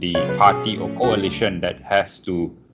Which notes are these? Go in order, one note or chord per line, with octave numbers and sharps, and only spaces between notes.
C#3 F#3 B3 F4 C#5
B4
B2 F#3 C#4 G#4
A2 F3 A3 C#4
C#2 C#3 F#3 A3 D4 F#4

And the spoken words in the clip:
the party or coalition that has to